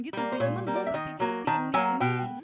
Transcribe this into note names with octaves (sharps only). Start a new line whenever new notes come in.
G3 A#3
C5
A#2 C#5
G3 A#3
D5
E5
D#3 D#5
F#3 A#3
D#3 A5
F#3 A#3 G#5
B2 G5